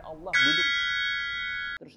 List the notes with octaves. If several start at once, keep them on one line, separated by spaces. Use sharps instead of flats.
F6 F#6 G#6 B6 C#7